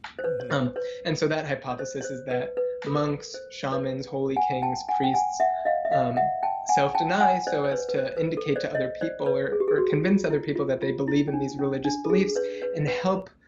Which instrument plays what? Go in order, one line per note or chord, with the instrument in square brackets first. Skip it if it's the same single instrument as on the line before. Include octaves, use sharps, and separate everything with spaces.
[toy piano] C5
B4 C#5
C#5
C5
B4 C#5
C#5
C5
C#5
C5
B4
B4
A4
A#4
C5
B4 C#5
F#5 G#5
G5 A5
F#5 G#5
G5
F#5 G#5
E5 F#5
D#5 F5
E5
D#5 F5
E5 F#5
G5 A5
F#5 G#5
G5 A5
G5
F#5 G#5
C5 D5
C5
B4 C#5
B4
C5
B4
A4
C5 D5
C#5 D#5
C5 D5
B4 C#5
G#4
G4
G#4
F#4
F4
E4
F4
F4
E4
C#4
D4
C#4
D4
A4
G#4
B4 C#5
B4 C#5
B4 C#5